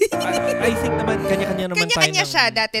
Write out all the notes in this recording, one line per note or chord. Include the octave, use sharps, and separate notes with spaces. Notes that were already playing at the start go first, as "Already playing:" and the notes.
A#1 F4
F4
A#1
D5
F1 D5
A#4
D#2
A4
A1 G4
D5
A1
D#5